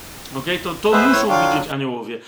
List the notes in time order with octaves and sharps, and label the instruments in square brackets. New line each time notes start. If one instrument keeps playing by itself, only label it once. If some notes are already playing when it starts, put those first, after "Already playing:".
[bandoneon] G#3 B3 G#4 [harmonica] B4 C5 E5
[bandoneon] A2 C#5
[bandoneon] D3 F#3 D4 [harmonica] F4 C#5 G5